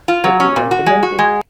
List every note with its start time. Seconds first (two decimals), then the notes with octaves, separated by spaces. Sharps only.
0.08 F4
0.24 F#3
0.40 C#4
0.56 A#2
0.71 F#4
0.86 G#3
1.03 F#4
1.19 G#3